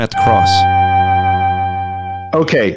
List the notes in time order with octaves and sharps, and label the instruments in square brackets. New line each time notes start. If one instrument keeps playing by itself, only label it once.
[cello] F#2 G5